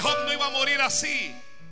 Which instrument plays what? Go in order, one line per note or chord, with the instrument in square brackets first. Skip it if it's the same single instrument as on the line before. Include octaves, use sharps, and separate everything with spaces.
[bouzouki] B3 D5